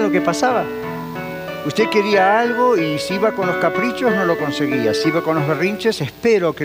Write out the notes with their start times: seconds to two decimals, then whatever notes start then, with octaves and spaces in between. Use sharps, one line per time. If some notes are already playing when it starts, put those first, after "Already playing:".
Already playing: D4
0.18 A3
0.50 B2
0.83 E2
1.15 F#3
1.48 D5
1.80 E4
2.13 A3
2.45 B4
2.78 C#5
3.10 B3
3.42 F#3
3.75 F#4
4.07 A3
4.39 D4
4.71 A3
5.04 F#4
5.37 F#3